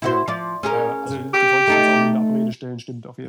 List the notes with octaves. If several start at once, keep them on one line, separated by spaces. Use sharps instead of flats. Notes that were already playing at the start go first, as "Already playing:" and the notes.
E4 F#4 C5
F3 D5
C#4 G#4 A#4
G4
A3 D#4 A4